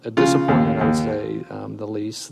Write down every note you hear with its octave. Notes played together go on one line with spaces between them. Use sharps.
C#3 F4
D#2
D#2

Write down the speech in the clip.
a disappointment, I would say, um, the least,